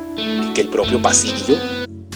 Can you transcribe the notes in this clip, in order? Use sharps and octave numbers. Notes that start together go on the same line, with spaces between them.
A3
A3
B3
C4
B3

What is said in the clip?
que el propio pasillo,